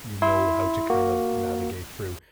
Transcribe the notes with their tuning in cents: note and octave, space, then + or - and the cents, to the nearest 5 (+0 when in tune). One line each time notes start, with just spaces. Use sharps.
E4 +0 C6 +0 E6 -35
A#3 +0 F#4 -5